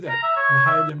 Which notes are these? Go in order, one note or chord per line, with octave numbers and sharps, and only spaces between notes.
A#5
E5
C#5
E5